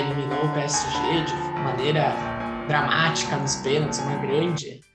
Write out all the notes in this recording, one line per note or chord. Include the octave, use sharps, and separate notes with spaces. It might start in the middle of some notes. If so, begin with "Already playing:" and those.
Already playing: D3 A#5
D3
D3
D3
D#2 G#5
A5
D3 B5
A#5
F3 A5
F3
A#1
A#2
A#2 A5
G#5
A#1
G5
A#2 G#5
A#2
A#2 G#5
G5
F#3 G#5
A5
C2 A5
C2
A#2
F3
G#5
C2 G5
A#2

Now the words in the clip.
Eliminou o PSG de maneira dramática nos pênaltis, uma grande